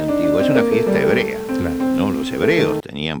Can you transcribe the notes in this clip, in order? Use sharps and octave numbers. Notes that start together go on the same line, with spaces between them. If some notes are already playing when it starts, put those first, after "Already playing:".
Already playing: D#4
D4
D4
C4
A#3
A3
G3
A3
C4
C4
A3
D#3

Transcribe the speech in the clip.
antigua, es una fiesta hebrea. Claro. ¿no? Los hebreos tenían